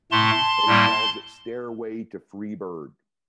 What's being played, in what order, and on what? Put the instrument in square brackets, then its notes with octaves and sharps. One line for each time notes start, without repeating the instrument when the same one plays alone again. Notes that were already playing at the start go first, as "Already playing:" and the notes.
[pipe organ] A2 A3 A5 C6
A2 G3 A#3